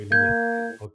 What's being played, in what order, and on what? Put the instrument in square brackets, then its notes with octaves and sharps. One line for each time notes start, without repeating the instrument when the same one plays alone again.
[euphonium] A#3 [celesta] G6 G#6